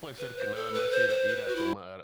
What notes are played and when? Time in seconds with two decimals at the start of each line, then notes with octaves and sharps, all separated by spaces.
0.19 B4
0.37 C5
0.55 A4
0.74 B4
0.91 C5
1.09 C5
1.28 B4
1.48 F#4
1.56 E4